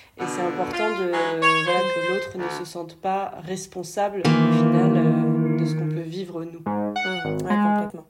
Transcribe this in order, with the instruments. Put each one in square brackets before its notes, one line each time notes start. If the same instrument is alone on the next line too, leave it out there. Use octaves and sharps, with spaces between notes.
[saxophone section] B2 D3
F4
F#3 G#3 D#4 G#4 A#4 B4
C#5
C5
D2
[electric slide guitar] D#3 [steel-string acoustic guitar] E3 A#3 F4
[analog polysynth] G#2
F#5
G#1
G#3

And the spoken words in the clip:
et c'est important de voilà que l'autre ne se sente pas responsable au final euh, de ce qu'on peut vivre nous. Mm. Ouais, complètement.